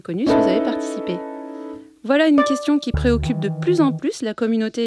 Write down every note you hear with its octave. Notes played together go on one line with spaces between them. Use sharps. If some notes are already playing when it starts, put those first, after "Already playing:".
C#4 D#4 E4 A4 B4
D5
D2
D#3 E3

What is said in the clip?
Conus vous avez participé. Voilà une question qui préoccupe de plus en plus la communauté